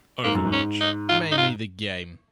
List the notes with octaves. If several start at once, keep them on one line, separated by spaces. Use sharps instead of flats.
G#2 A#3
F#2
G#2
C#4
D#4
F4
D#4
F4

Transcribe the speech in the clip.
Overwatch. Mainly the game.